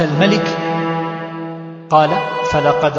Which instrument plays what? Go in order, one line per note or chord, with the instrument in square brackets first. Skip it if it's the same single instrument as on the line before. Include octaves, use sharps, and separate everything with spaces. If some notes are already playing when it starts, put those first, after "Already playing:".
[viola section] E3
B4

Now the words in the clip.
الملك؟ قال فلقد